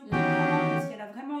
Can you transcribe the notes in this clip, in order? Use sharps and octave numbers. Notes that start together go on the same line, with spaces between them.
D#3 E3 B3 C#4 F#4 G4 G5